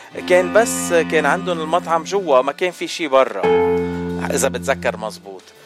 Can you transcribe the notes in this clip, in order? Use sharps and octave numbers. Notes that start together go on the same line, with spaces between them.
F2 F3
F2 A4 G#5